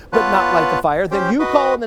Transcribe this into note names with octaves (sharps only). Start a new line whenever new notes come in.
B3 F4 B4 C#5 A5 F#6
C#4 G4 C5 G5
F#4 B4 D#5